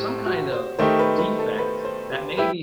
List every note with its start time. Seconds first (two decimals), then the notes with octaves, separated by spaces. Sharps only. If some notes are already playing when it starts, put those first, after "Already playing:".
Already playing: A2 G4 C5
0.26 F#4
0.52 C5
0.79 D#3 A3 D#4 G4 C5
0.99 B4
1.19 B4
1.39 A4
1.58 B4
1.85 C5
2.11 G4
2.37 E4 G4 B4